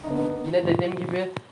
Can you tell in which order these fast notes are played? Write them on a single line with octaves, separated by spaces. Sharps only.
D#4 D3 B3 A#3